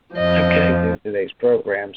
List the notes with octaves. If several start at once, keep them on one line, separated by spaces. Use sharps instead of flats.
F2 F3 D#5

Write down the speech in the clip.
okay. uh, to do today's program.